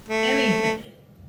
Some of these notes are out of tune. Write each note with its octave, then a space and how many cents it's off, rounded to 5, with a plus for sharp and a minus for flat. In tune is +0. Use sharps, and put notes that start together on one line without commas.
A3 +5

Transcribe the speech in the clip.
anything